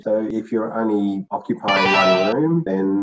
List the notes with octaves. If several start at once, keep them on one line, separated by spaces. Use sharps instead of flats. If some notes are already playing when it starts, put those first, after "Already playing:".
D5
B4
G4
E5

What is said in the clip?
So if you're only occupying one room, then